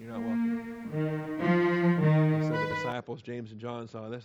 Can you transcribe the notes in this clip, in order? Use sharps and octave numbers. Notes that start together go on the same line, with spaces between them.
A#3
D#3
F3
D#3
B4